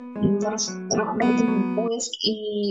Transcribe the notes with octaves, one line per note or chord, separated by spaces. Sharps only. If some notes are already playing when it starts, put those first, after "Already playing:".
Already playing: B3
G#3
A3
F#3
A3
F#3 B3
F#3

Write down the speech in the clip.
roz, robi ten błysk i